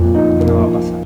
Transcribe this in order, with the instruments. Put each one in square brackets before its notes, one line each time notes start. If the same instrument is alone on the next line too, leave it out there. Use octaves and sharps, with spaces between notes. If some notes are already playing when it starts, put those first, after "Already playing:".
Already playing: [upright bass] F2 [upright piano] A#2
[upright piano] D#4
A#3
F3